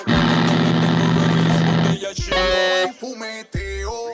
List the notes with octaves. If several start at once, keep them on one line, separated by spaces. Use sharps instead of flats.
E2 A#2
F#4 C#5